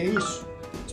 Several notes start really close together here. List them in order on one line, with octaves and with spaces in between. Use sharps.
F6 D6 E6